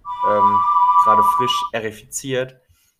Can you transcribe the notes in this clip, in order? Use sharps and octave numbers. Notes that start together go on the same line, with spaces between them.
B5 D6